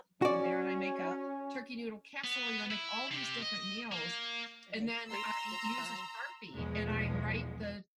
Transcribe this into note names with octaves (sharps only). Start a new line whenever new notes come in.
C#4 F#4 D5
B3
E4
C3 G4
D#5
A#3
A#5 C6 E6
B1 E2 F3 G#3